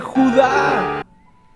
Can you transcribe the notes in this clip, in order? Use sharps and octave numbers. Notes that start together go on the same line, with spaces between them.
D2 G5
A#4
D2
G4
D3
G#4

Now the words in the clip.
Judá.